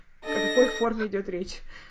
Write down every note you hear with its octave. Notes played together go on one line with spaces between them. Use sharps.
D4 A4 D#5 A#6